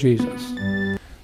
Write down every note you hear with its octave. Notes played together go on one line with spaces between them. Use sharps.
B3
G2 G3 A6